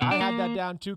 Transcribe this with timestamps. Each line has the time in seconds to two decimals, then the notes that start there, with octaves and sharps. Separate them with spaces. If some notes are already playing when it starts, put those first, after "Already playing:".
0.02 B2
0.11 D4
0.21 A#3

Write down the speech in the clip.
I had that down too.